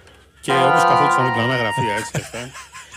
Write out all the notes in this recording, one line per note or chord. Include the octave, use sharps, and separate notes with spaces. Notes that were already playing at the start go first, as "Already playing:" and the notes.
F3 B3 F4 G5 B5 F6
A#5